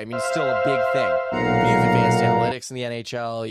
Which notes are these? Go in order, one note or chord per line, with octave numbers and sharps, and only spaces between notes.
C5 E5 F5
B1 A#2 F5 F#5 A#5